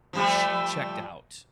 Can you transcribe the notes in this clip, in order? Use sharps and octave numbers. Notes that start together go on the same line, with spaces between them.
F3 G3 A3